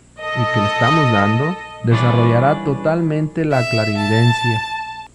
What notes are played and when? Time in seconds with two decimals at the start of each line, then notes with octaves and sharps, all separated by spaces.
0.20 A4 D#5
1.91 E3 G3 C#4 D4 B4 D5
3.50 E5
3.96 A5